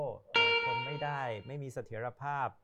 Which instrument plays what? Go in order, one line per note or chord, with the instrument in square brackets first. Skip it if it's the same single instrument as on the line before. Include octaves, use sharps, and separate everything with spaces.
[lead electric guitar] A#4